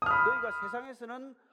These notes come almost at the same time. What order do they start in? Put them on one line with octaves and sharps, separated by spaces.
D#6 F6 B5